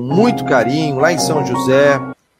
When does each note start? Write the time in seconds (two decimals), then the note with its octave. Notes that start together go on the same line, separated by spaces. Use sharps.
0.09 C#2 C3 F3 G#3 D#4 G#5
0.19 F#5
0.27 F5
0.46 F5
0.63 F5
0.81 F5
0.99 D#5 F#5
1.17 C#2 C3 F#3 A#3 F5 G#5
1.35 F#5 A#5
1.54 A#5 C#6
1.72 C#6 F6
1.86 C#6 F6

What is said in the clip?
muito carinho lá em São José,